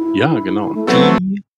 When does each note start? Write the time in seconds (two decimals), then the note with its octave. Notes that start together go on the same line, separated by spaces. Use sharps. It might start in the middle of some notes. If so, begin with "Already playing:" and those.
Already playing: E4
0.75 A3
0.87 F#3 A3 B3 C4 F#4 A4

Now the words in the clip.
Ja, genau. Die